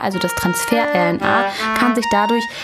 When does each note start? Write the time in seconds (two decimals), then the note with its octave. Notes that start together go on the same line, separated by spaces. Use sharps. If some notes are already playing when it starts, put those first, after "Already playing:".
0.12 A#4
0.70 D4
1.20 G3
1.58 A3
2.02 A#5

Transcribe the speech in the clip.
also das Transfer-RNA, kann sich dadurch